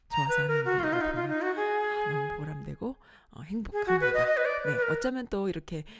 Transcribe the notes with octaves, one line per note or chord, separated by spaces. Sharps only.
A#5
B4
A#4
F#4
F4
D#4
F4
D#4
F4
D#4
F#4
G#4
G#4
F#4
B4
D#5
D#5
B4
D5
B4
B4
A#4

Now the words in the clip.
좋아서 하는 일이거든요. 아, 너무 보람되고, 어, 행복합니다. 네. 어쩌면 또 이렇게